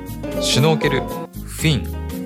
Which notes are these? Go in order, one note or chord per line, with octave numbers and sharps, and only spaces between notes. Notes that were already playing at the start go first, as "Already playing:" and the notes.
D4
D5
A3
G#3
B4
F2
E3